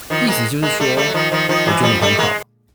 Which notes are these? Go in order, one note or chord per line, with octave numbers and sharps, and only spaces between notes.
D#3 F3
G#3 A#3
G#3 A#3
G3 A3
G3 A3
F#3
D#3 F3
D#3 F3
D#3 F3
E3 F#3
F3 G3
G3 A3
G#3 A#3